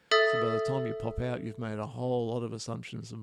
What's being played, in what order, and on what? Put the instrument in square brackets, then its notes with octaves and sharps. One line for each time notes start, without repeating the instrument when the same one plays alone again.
[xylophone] A4 E5 D#6 A6